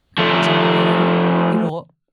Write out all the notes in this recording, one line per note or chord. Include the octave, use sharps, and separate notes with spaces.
F3 A3